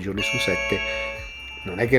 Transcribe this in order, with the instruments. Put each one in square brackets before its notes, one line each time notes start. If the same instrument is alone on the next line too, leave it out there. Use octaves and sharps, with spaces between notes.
[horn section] A3 C#5 [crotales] D7 E7 F7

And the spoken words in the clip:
giorni su 7, non è che